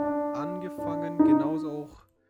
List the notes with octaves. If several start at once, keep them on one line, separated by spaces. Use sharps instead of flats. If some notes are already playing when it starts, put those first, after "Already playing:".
Already playing: D4
D4
D#4